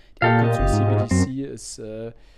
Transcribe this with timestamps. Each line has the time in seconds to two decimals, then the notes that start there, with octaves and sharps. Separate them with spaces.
0.22 A#2 G4 A4 F5
0.41 F4 G4 D#5
0.59 F#1
0.73 G#2
1.11 F#2 C4